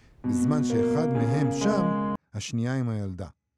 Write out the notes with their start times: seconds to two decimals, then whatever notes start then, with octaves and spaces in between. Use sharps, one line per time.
0.24 B2
0.70 A#3
1.15 C#3
1.61 G#3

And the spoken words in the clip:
בזמן שאחד מהם שם, השנייה עם הילדה.